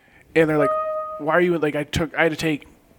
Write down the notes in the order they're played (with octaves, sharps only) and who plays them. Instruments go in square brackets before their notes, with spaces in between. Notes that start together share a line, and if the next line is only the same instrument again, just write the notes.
[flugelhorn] D#5